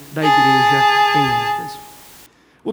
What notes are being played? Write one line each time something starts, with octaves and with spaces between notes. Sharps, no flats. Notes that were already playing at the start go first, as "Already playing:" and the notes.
G#4 A5